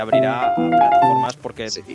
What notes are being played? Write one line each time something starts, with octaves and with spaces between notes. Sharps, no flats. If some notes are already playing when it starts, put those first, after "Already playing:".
C3 E5
F5
E3 B3
F5
G#5
F5
C3 A5